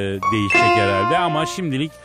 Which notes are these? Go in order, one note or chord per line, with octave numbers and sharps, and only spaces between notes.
C#6
F4 C7 E7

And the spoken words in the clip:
değişecek herhalde ama şimdilik